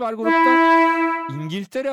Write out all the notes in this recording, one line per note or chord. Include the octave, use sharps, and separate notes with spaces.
E4